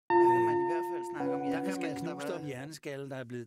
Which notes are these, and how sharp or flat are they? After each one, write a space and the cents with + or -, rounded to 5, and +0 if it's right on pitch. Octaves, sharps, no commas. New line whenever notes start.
F4 +0 A#5 -45
C#4 +15 B4 +0 F#5 +0